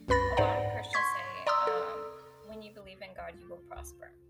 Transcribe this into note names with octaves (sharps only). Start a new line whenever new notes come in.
C2 F#2 B4 B5 A6 A#6
G#2 C5 D5 F#5 A#5
C6 C#6 G#6 B6
D5 A#5 C6 D#6 E6
A4